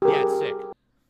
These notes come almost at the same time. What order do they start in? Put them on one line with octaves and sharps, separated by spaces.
G4 A#4 G#4